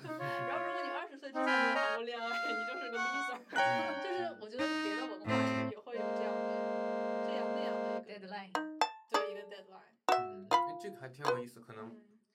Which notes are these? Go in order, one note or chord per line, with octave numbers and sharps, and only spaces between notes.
D#4
F4 C#5
C4 D#4
C4 G5 G#5 B5 F6 G6
C#5 D#5 G#5 A#5 F6 G6
F5
F#5 C#6
C#5 G5 A#5 F#6
D#4
A2 C4
G#3 A#3 C5
D#4
A5
G#4 A4 D5
F#4 E5
F4 F5 B5
F3 G#4 B4